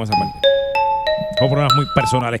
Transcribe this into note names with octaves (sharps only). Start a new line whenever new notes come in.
G#5
C#5
A5
D#5
D#5
E6
A5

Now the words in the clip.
esa parte. Son problemas muy personales